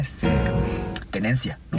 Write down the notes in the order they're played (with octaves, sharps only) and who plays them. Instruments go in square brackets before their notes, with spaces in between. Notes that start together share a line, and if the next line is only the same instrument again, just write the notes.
[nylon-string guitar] E2 G#2 F#3 A#3 A#4